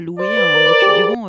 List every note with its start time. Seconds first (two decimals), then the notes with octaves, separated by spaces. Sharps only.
0.19 C5 D5
0.37 B4
0.54 A#4
0.66 B4
0.71 A#4
0.82 G4
0.89 G#4